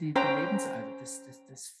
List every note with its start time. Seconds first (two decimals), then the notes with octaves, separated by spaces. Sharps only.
0.16 C#4 C5 G5 A#5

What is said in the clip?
die, die Lebensalter. Das, das, das